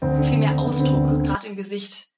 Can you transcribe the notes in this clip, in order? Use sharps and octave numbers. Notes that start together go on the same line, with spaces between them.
D2 C4
D3
D2
D3
D2 B3
D3 C4
D2
D3